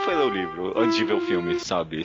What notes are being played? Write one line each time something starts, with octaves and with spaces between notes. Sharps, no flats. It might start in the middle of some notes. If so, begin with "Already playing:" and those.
Already playing: G4
E4
F4